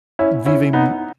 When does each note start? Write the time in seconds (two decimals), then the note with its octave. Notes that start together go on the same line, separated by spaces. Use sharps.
0.19 C#4 E4
0.46 C#4 E4
0.73 B3 D#4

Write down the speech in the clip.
vivem